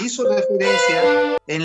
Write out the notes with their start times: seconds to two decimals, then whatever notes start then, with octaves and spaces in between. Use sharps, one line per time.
0.25 C5
0.63 B4 F5
1.01 D4 B4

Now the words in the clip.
hizo referencia en